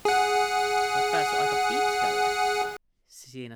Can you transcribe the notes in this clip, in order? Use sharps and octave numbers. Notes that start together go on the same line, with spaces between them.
G#4 F#5